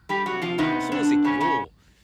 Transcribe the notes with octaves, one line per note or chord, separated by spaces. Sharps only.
G3 G4
F#3 F#4
F3 F4
C3 D#3 B3 D#4
D3 D4
C#3 C#4
C#3 C#4